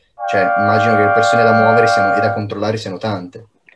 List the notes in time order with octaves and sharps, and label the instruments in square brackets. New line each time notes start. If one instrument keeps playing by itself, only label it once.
[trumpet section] D5 F5 G5 C#6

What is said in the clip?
Cioè, immagino che le persone da muovere siano, e da controllare siano tante.